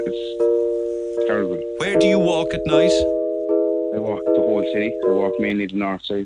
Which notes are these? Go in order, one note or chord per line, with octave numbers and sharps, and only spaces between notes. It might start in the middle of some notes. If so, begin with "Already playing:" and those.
Already playing: F4 A#4 D5
F4 A#4 D5
F4 A#4 D5
E4 G#4 B4 D#5
E4 G#4 B4 D#5
E4 G#4 B4 D#5
E4 G#4 B4 D#5
F#4 A#4 D5